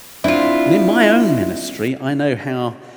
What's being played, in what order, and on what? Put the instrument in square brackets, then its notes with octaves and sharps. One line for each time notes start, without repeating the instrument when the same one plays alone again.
[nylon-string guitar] C4 D4 [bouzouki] E4 F4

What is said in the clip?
And in my own ministry, I know how